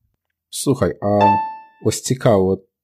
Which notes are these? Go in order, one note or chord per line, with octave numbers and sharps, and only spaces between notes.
A5